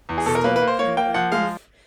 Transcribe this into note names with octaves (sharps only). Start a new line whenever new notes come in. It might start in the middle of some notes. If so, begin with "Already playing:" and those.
E2
G#4
B2 A4
A#4
A#3 B4
B4
A#3
C5
A#3 C#5
A#3 G5
F3 F#5
G#3 F5